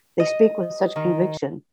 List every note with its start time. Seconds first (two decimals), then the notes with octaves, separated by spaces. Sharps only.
0.20 D#5
0.96 D#3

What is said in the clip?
they speak with such conviction.